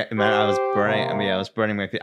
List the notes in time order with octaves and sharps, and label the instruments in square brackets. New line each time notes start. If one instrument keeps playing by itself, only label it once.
[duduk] G4 [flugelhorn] C5
[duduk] C3 [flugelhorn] A#3